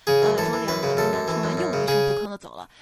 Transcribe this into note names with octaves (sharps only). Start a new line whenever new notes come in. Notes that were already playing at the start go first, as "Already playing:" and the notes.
C#3 G#4
F#2
E3 A4
E3
F#2 B4
C#3
F#2 A4
F#2
E3
F#2
F#2
C#3
C#3 G#4